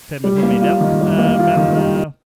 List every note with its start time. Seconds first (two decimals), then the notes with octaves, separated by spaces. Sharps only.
0.24 G3
0.43 A#3
0.61 F4
0.81 D#3
1.01 G3
1.19 A#3
1.38 F4
1.57 D#3
1.76 G3